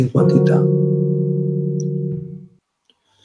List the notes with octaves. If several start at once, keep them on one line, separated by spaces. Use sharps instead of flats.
D3 F3 F#3 F#4 A#4